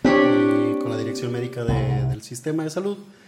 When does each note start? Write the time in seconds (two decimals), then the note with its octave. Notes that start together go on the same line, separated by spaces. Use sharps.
0.04 C4 D4 G4 C#5
1.68 C2